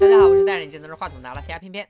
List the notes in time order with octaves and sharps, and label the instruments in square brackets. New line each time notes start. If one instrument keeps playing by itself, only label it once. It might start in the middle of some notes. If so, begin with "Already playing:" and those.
Already playing: [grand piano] G4